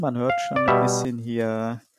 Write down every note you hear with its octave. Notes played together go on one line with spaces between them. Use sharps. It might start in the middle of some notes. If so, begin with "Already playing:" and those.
F5
D5
B2 G3 E5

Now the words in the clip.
Man hört schon ein bisschen hier